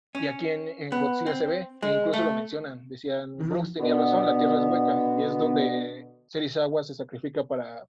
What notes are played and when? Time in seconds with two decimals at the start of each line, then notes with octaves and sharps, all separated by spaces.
0.15 C#4
0.92 B3
1.26 C4
1.83 G#3
2.13 A3
3.80 B2 D3 B3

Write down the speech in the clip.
Y aquí en, Godzilla se ve, e incluso lo mencionan. Decían, Brooks tenía razón, la Tierra es hueca, y es donde Serizawa se sacrifica para,